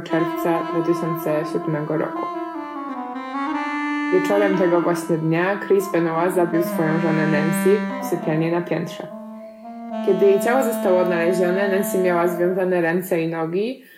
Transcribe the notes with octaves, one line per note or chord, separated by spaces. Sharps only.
E4
F4
E4
F4
E4
F4
E4
F4
E4
F4
E4
F4
E4
F4
E4
F4
E4
F4
E4
E4
F4
E4
D4
C#4
C4
B3
C4
C#4
D#4
D4
D#4
E4
D#4
E4
F4
E4
D#4
A3
G#3
G#3
G3
C4
B3
A#3
A3
G#3
A3
A#3
A3
A#3
A3
G#3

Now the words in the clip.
czerwca 2007 roku. Wieczorem tego właśnie dnia Chris Benoit zabił swoją żonę Nancy w sypialni na piętrze. Kiedy jej ciało zostało odnalezione, Nancy miała związane ręce i nogi,